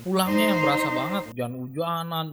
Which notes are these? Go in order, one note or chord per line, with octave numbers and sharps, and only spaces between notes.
D#4 C5